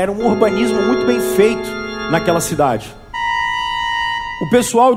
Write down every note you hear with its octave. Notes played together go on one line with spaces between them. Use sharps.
B2 A3 G#4 F6
A#5 B5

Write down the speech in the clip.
era um urbanismo muito bem feito naquela cidade. O pessoal